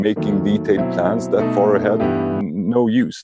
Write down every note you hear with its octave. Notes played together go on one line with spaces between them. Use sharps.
D#2 D#3 F#3 A3
B2 F#3 C4 E4
B2 A3 D#4 A4
G2 E3 B3 E4 G4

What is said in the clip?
making detailed plans that far ahead no use.